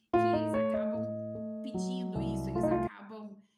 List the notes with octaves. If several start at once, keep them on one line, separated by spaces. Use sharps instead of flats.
A2 F4
D#4
A3 C#5
D#5
A2
A3
F#3
C2
A3 F4
D#4
F4